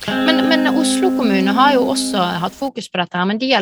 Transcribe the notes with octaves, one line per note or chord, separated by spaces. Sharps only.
G#3 C4